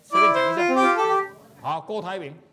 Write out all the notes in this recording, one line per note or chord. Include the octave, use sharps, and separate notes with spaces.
E4 D5
C5
F4
C4
G4
F4
G4 A4
G4